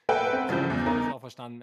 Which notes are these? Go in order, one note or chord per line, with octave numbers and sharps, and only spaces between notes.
A#3 A4 B4 E5 F#5 G5
C4
G2 C#3 E3 F3 G6
E2
D#4 A#4